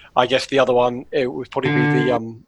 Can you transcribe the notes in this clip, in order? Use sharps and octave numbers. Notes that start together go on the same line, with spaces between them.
D3